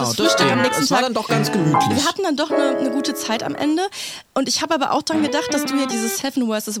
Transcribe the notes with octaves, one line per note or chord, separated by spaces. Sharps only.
C#3 A3 A#4 C#5 F5 F6
C#3 F#3 B3
F3 G#3
A4
D3 G3 A#3
A3 B3
E3
G5 G#5 C6
F2
D4 E4 G#4 C#5 D#5 E5
G#2 A3
B4
D4
C4
G4